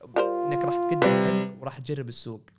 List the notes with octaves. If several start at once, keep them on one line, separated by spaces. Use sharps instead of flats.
G3 F4 A#4 C5
C3 G3 B4 D5